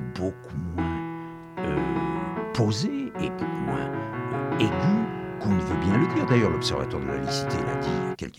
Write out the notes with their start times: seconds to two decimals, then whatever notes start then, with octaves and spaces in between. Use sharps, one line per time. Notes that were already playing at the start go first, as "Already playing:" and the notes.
Already playing: B2
0.78 E3
1.57 F#3
1.77 E3
1.96 E3
2.15 F#3
2.36 A3
3.15 F#3
3.41 E3
3.67 C#3
3.93 A2
4.13 B2
4.33 C#3
4.52 E3
4.72 F#3
5.50 F#3
5.71 E3
5.90 B2
6.09 A2
6.29 B2
7.08 C#3
7.27 C#3
7.47 B2
7.67 C#3
7.86 F#3